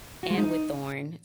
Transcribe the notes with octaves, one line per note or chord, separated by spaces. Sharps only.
F#4
G#3
D#4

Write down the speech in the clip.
and Whitthorne.